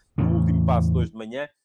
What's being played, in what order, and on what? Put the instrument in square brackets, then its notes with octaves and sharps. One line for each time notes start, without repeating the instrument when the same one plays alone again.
[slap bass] E2 A2 C#3